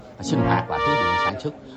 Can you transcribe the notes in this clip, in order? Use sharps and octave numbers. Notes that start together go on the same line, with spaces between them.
A#2 F3 A#3 C#4
A#4 D5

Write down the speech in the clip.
sinh hoạt và thiếu điện sản xuất